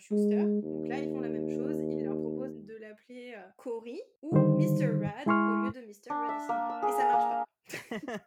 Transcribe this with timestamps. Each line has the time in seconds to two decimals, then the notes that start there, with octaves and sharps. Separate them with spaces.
0.11 G#3
0.63 D#2
4.32 D3 D#3 G3 D#4 C5
5.26 G#3 E4 G#5 C6 C#6 F6
6.10 D4
6.29 E5
6.49 A#3
6.70 E6
6.82 G#4
7.00 A#4
7.13 A#3